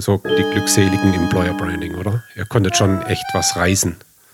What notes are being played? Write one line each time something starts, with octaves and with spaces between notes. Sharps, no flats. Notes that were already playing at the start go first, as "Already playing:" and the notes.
G2 A4 D#5 G#5 G#6 G7
F4
E4
F#5
G5
D5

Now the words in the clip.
so die Glückseligen Employer Branding, oder? Ihr konntet schon echt was reißen.